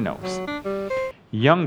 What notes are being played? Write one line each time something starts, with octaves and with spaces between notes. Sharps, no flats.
F#3
D4
G3
C5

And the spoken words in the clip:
knows. Young